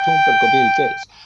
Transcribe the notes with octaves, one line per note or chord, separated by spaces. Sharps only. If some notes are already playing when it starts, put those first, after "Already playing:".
Already playing: G5